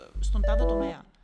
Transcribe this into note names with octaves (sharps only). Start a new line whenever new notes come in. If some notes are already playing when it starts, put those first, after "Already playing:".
G1
D5
E3
C#4